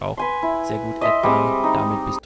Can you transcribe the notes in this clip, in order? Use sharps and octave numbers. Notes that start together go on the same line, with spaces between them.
B4 G#5 C6
E4
D#5 E5 C6
G3 G#3 C4
D#4